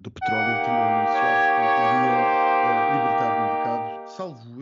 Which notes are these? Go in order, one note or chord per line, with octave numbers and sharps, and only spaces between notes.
A#3 D#4 G4 F#5
F5
C#5
C#5
C5